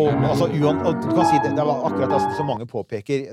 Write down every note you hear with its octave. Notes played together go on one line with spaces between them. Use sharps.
C#2
C#3
F#2
A#3
E4
G#5
C#3
B3
G2
G#5
A#5